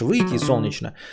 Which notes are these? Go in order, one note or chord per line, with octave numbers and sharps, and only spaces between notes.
F#3
E2
D3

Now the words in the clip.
выйти и солнечно,